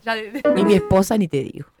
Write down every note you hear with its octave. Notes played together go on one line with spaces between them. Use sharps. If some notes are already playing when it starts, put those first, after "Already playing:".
D4
B3
F#3
E4
G#4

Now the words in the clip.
ya- Y mi esposa ni te digo.